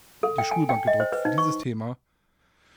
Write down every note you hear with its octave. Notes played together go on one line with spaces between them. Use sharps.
A4
G5
G#5
G5
D#5
C5
B4
D#4
C#6